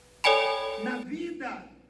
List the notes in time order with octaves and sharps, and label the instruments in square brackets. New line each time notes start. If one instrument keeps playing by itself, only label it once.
[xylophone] A4 C#5 D5 G5 G#5 B5